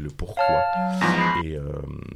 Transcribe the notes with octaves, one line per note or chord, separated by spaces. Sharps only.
C#5 F5 A5 F6
F#3
E2 G#2 F3 A#6
B5 C7